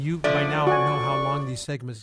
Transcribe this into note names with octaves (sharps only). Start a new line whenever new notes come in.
D3 F3 A3 D5
F#4 G#5 C#6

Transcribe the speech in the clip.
you by now know how long these segments